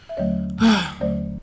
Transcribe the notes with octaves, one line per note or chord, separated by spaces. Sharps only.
E5
D#2 D3 F#3 A3 C#5 D#5
D#2 D3 F#3 A3 C5 D5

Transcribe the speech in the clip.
I